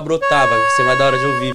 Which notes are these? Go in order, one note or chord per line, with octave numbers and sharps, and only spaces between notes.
C#5